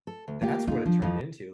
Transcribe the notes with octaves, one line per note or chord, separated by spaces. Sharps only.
A4
D2
A3 A#3 F4 G4
A#3 D4 D#4 F4
F3 D4
F2 E3 F3